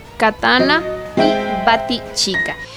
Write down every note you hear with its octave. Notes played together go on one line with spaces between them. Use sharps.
F#3 D#5
G#3 C4 E5 G5
A#6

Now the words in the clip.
Katana y Bati Chica.